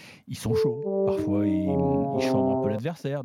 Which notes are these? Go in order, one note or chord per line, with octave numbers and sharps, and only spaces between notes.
A4
G3
D#4
C#3
C3